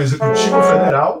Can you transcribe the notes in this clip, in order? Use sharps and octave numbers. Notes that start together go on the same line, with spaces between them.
G#2 F#3 A3
C#4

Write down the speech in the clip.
executivo federal,